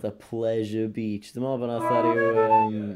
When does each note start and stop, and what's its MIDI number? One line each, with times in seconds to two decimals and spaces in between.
1.76 2.11 64
2.14 2.29 73
2.34 2.45 69
2.48 2.61 81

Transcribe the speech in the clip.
The Pleasure Beach. Dwi'n meddwl bod yna oh, rhyw um,